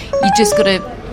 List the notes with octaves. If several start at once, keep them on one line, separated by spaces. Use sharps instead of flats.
C#5
G5
G#5
G#4
D5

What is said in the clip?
You just got to